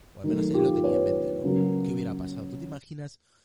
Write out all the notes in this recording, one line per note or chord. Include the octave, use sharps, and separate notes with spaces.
D#3 F#3 A3
F4 G4
B4 C#5
C#3 F#3 A#3